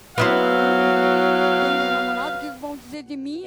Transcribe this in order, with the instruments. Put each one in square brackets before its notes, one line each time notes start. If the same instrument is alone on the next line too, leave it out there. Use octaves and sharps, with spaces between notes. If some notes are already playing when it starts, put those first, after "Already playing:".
[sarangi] F#3 [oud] B3 E4 C5 [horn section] B4 F5